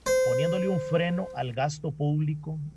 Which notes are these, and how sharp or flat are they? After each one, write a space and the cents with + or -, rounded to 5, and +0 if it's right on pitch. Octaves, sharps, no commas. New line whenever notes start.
C5 -20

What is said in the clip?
poniéndole un freno al gasto público